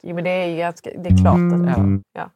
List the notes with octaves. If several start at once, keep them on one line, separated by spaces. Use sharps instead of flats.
F#2
F3
G2